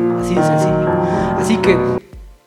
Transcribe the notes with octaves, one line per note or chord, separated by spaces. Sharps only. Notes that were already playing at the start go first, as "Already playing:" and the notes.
Already playing: A#2 F3
A#2
D#3
F#3
F2
F1
F#3
B2